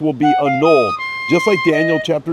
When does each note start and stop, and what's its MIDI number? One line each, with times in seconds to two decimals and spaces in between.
0.22 0.40 78
0.44 0.63 77
0.63 0.97 87
0.97 1.67 84
1.72 2.01 75